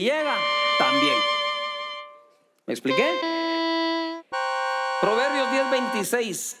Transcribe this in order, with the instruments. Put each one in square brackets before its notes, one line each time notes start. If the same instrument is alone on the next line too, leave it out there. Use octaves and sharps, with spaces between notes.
[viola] D5 C6
[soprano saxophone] C5
E4
[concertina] C5 G5 A#5 C#6 F#6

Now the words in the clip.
llega, también. ¿Me expliqué? Proverbios 10:26,